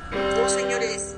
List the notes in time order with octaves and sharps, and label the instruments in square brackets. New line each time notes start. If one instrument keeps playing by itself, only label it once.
[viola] G3 C4